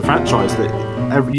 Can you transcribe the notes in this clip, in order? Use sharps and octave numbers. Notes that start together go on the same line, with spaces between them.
E2 E4
F4
B2 G3
G4
A2
G3
B2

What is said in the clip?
the franchise that every,